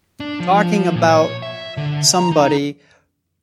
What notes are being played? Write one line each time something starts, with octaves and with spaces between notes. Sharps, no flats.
D4
F3
A#2
C#5
E5
D3
A#5
D#4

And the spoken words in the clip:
Talking about somebody